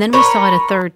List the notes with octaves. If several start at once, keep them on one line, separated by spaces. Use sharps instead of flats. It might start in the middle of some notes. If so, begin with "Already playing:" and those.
A#4 B4 C#5